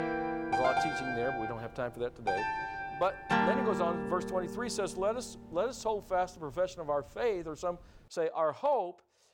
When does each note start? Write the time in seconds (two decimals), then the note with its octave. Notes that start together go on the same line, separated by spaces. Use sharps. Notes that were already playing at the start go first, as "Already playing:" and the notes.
Already playing: E3 A#3 E4 G5
0.52 G5
0.64 F5
0.77 G5
2.27 G5
2.37 A5
3.30 A#2 G3 A#3 A5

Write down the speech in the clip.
There's a lot of teaching there, but we don't have time for that today. But then he goes on, verse 23 says, Let us, let us hold fast the profession of our faith, or some say our hope,